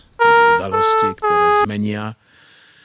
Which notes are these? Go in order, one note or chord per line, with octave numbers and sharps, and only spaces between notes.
A#4
A4
G#4